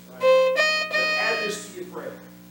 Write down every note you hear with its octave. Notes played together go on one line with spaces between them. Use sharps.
C5
D#5
D#5